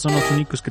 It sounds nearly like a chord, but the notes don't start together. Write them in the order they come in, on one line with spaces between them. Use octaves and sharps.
G4 E4 A#4 D#5 C#4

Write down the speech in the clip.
son los únicos que